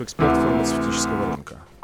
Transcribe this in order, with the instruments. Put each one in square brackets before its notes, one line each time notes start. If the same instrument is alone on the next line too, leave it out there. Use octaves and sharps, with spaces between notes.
[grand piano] D2 C3 E3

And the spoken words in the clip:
эксперт фармацевтического рынка.